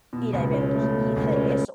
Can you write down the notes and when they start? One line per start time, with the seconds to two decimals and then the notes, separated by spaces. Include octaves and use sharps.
0.13 B2
0.33 C#2
0.54 C#4
0.74 A3
0.95 B2
1.16 C#2
1.36 C#4